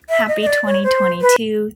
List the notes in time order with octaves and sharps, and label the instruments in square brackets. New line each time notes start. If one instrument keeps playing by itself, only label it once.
[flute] E5
D#5
D#5
D5
C#5
C5
B4